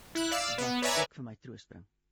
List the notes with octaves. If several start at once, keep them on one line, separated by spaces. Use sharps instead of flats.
E4 F#6
D5 F5 E6
B3
B4 C#5 D5 E5 G#5 A#5